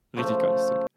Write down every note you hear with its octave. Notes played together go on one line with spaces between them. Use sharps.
C#3 F3 A3